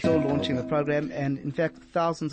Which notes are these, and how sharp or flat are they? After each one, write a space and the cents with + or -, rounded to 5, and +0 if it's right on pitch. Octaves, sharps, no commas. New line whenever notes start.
C4 -35 E4 +0 D#5 +25